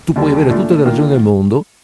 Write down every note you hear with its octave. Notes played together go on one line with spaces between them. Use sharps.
D#2 D3 G3
A#2 A3 D4
D#3 A#3 F4